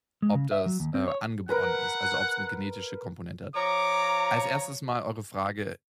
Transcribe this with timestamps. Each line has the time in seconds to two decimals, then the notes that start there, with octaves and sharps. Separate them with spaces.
0.22 G#3
0.35 C#3
0.52 E5
0.66 F#3
0.80 D#2
0.94 C4
1.08 C#5
1.49 A#4 B4 F#5 A#5
3.56 F3 C#5 A#5 D6